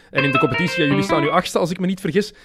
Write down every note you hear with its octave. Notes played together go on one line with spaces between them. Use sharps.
C5
E5
A#4
C5
G3
E4
C#6